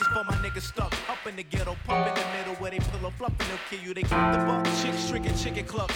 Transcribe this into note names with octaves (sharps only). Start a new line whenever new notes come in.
F6
D#4 G4 C#5 D5 F#5
A2 F3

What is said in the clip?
is for my niggas stuck up in the ghetto, pump in the middle where they pull a fluff and they'll kill you. They quick the buck. Chicks tricking chicken club,